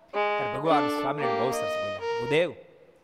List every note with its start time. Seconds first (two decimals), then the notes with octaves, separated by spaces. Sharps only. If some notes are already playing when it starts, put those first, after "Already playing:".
0.15 G#3
0.66 D4 A4
1.19 A#3 G4
1.54 D#5
2.00 A#4